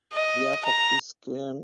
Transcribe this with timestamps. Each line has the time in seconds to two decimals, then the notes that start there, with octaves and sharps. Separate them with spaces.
0.13 D#5
0.65 A#5